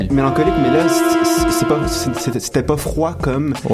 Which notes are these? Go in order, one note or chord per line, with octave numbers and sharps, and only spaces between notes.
E4 F4